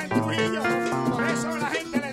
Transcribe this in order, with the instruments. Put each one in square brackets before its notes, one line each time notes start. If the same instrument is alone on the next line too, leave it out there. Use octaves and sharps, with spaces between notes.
[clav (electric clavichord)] A2 G4
A3 A4
A#3 F4
C3
A#3